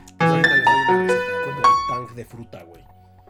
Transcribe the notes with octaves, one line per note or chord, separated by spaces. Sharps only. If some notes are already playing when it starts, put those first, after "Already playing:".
E3
A6
A#5
F#3
B4
C#6